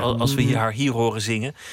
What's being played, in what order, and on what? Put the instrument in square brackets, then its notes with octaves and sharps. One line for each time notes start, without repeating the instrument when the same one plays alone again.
[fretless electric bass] A#2
C#3
C#3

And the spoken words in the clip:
als we hier, haar hier horen zingen